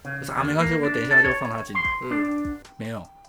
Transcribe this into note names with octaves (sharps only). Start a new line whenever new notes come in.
C#3
D#2
A#3
D4
A4
C#5
C6
D4